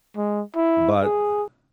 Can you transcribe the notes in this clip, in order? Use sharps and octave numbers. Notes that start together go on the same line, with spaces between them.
G#3
E4
G#4